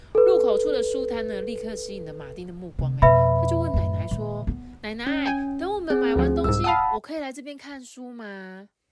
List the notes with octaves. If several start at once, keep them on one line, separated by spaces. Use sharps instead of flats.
A4 B4
C3
F2 B2 B4 E5 B5
F#2 A2
A#2 D#3
B3
C#4
G5 G#5
C4 G#4
D2 F3
C2 G#2 E6
F5 F#5 A5 B5 D#6